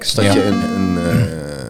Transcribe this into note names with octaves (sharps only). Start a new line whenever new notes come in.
C4
C#4
C4
A#3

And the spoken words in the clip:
Dus dat Ja. je een, een, eh,